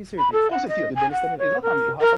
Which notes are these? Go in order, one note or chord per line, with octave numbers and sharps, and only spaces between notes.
B5
A4
F#5
D#5
G#5
F#5
C#5
A#4
A#4